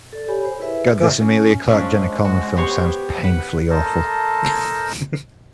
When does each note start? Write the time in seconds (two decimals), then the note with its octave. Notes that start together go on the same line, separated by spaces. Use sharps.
0.13 A4 D5
0.28 G4 C#5 G#5 B5
0.45 C5
0.60 E4 G#4 B4 E5
1.16 C#4
1.67 F3 G#3 C#4 D4
2.25 F#4
2.57 B3 G4 C5 C#5
3.24 B4 F#5
3.70 A4 A#4 C5 D#5 A5